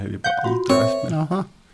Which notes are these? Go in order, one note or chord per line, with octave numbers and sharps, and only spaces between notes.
F5 F#5 G6
F4 F#4 C6
C4 A#4 C#5 E5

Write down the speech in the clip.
hef ég bara aldrei æft já, það.